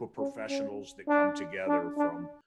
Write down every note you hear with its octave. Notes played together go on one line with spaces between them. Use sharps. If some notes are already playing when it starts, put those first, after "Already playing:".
C#4
C#4
D4
D4
D4